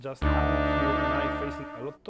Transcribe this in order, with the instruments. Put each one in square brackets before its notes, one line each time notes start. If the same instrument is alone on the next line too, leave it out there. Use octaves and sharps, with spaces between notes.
[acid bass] D2 [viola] D4 D#4